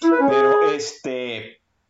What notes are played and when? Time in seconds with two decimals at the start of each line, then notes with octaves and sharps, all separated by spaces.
0.03 E4
0.12 B4
0.20 C#4
0.29 G#4